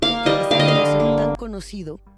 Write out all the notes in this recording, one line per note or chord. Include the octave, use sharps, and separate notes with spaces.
A#3 F5
G3 D#5
D3 F5
D#5
F5
D3
A#3